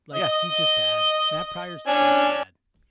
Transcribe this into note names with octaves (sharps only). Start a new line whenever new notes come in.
D#5
C#4 D4 G#5